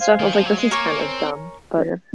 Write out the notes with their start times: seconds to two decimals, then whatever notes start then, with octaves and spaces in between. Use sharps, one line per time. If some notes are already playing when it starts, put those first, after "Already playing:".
Already playing: C5 F5 G#5
0.19 D#3
0.33 F3
0.45 F#3
0.58 G#3
0.71 A#3 A#4 C#5 G#5 C#6
0.99 C4